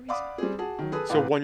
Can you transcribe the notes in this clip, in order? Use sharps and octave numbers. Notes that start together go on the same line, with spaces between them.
D5 F5 F#5 B5 D6 D#6
G3 C4 G#4
F#4 G#4 A5
D#3 F#3
G#4 A4 B4 D#6
A1 E2 B4 F5